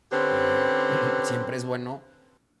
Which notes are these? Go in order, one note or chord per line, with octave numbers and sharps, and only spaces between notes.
D3 C4 C#4 G4 B4